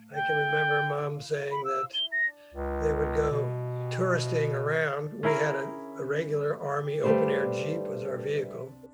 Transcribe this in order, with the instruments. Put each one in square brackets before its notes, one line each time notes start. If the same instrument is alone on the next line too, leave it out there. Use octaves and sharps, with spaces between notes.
[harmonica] G5
[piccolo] B5
E6
G7
A#6
[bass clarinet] C#2
B2
[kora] C#4 E4 G#4 A#4
[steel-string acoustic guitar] G2 G3 A3 G4 B4 C5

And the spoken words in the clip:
I can remember mom saying that they would go touristing around. We had a, a regular Army open air Jeep was our vehicle.